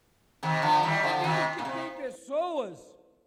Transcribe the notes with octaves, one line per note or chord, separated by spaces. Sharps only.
C3 D#3
D3 F3
D#3 G3
D3 F3
F3
C3 D#3
A#2
C3